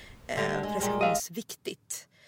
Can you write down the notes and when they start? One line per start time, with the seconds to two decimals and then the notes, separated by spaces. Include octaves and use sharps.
0.36 D2 D3 G3
0.63 G#3
0.80 A#2 G3 G#3
1.01 D#5 F5